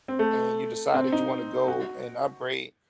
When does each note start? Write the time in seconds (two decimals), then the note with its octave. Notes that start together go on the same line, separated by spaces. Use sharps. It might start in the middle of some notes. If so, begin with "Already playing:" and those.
0.08 C4
0.19 A3
0.94 C4
1.12 D#4
1.68 F#4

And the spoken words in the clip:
and you decided you want to go and upgrade,